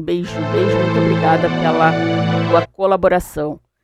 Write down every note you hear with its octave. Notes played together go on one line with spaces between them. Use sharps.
A2 E3 A4 C5
A2 E3 A4 C5
B2 D5 F#5
A2 E3
A2 E3 C5 E5